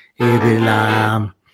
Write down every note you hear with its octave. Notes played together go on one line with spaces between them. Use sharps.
B2 G#4 A4
D2
A#3 C4 D4
F3 G#3 A#3 B3 E4 F#4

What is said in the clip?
eh, de la